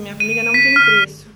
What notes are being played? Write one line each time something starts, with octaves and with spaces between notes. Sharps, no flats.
D#7
B6
F6